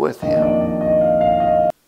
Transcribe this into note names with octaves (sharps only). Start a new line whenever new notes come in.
F2 D#3 A#3 D4 D#5
D5
D#5
D#5
F5
F5
D#5